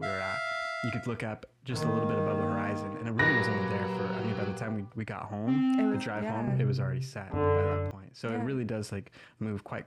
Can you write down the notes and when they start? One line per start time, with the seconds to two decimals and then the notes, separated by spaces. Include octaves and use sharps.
0.02 E5 F5
1.71 D#3 A#3
3.19 A#2 F#3 G4 B4 A#6
5.46 C4
5.91 D#4 C5
6.47 C3
7.34 F#2 D3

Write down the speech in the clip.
we were at you could look up just a little bit above the horizon and it really was only there for i mean by the time we, we got home It the drive yeah. home it was already set by that point so it really does like move quite